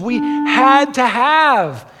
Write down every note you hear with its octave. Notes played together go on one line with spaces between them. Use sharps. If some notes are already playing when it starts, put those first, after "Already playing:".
D4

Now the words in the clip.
We had to have